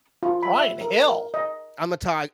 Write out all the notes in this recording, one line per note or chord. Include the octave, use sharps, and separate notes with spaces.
F4
B5
E5
A#4
A#4
D#5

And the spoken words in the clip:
Brian Hill? I'm the Todd.